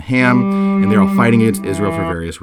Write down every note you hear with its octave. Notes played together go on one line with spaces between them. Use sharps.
G3
E3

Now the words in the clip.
Ham, and they're all fighting against Israel for various